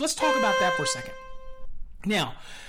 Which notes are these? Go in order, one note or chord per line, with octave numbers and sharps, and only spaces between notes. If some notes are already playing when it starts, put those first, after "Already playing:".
C5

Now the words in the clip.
Let's talk about that for a second. Now,